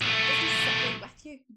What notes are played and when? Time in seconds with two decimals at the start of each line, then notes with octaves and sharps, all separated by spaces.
0.01 B1 A3